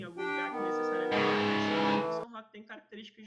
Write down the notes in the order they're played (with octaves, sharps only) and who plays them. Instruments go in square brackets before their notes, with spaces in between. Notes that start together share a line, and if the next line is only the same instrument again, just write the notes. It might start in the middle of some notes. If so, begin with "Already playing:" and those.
[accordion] D4 G4 G5
D#3 B3
[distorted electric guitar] G#2 C#3
[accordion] E3 A3